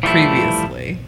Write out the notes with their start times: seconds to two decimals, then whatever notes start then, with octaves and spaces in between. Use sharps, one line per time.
0.03 E3 F3 G3 A3 E4